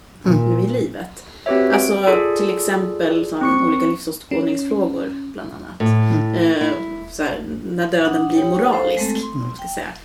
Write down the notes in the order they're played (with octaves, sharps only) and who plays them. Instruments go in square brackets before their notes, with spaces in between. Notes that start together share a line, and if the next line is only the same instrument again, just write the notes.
[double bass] A#2
[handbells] C4 F#4 G4 B4 C#5 E5
D7
F4 G#4 A4 D5
C4 C#6 C#7
[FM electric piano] C#4
[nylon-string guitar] A2
E4
[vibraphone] D4 D#4 F#5
D#4 G4 C#5 G5
A4 C5 F5
G#3 A3 C4 A4
C6
G5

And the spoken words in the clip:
Mm. nu i livet. Alltså till exempel som olika livsåskådningsfrågor bland annat. Eh, så här, när döden blir moralisk. Mm. Ska säga.